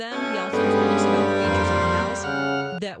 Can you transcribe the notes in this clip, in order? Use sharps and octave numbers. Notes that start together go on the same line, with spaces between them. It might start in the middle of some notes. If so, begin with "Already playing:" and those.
B2 A3 C#4
G2 G3 G#3 B3 C#4 A4
F2 A#3 C5
C#3 F#5 F6